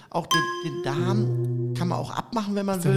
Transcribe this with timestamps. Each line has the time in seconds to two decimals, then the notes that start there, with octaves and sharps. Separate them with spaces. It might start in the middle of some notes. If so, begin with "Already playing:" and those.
0.31 F4 C6 G#6
0.98 B2